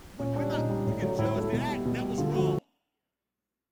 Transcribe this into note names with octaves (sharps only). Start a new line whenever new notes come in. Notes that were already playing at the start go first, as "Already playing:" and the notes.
A#2 C#4
G3 D4
A#2 D#4
G3
A2
F#3 A3
A2 E4
F#3 A3
B2
G3
B2
G3
D3 F4
F3 A3 F#4